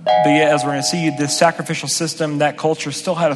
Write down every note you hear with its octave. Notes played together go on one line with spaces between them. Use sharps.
D#5 F#5 G#5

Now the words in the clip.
but yeah, as we're going to see, this sacrificial system, that culture still had a